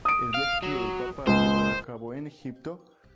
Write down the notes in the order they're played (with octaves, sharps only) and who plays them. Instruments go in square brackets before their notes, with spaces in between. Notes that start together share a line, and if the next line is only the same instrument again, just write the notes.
[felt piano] D#6 D7
[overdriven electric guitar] F5
F#3
[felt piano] C#2 [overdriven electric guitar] C5